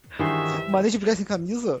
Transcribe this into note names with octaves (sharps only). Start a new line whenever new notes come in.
G2 D#3 E3 F#4 G#4 C5 E5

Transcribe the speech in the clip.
Maneira de brigar sem camisa.